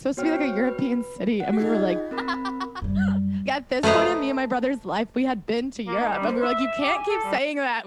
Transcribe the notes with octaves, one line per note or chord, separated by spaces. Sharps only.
B3 F#4 C5 C#5 G5 F6
B4
F#5
D#4 F4 G#4 D#5
C4 A#4 B5
F#2 G3
A3 B4 C5 D#5 A#5
A#3
D#4
G3
C5
E5
E5
G4
G#5
A4
G3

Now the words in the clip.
supposed to be like a European city, and we were like. At this point in me and my brother's life, we had been to Europe and we were like, you can't keep saying that.